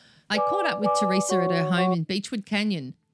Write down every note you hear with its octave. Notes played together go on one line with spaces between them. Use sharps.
B4 D5 G#5 D6
B4 D5 G#5 D6
F#4 C#5 F#5 C#6
F#4 C#5 F#5 C#6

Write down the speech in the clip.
I caught up with Teresa at her home in Beachwood Canyon.